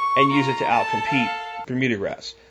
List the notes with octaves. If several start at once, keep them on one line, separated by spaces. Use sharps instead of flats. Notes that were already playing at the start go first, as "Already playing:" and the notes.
Already playing: C#6
F4 A#5
A4 A5
F5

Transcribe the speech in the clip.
and use it to outcompete Bermuda grass.